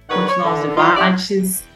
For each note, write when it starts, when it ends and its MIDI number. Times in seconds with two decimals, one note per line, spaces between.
0.10 0.28 43
0.10 0.28 50
0.10 0.28 51
0.10 0.28 71
0.10 0.28 73
0.10 0.28 78
0.28 0.41 73
0.44 0.74 50
0.76 0.93 52
0.76 0.93 55
0.76 0.93 63
0.76 0.93 65
0.97 1.06 61
0.97 1.06 64
0.97 1.06 66
0.97 1.06 67
0.97 1.06 74